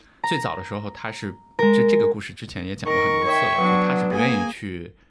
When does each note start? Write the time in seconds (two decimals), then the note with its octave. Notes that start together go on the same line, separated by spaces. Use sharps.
0.24 A#5
1.59 G#3 A#4
2.86 D#3 A#4 C#6
3.24 C#5 E5 G5
3.58 F#3 B3 D4
4.12 A#3 G#4 G#5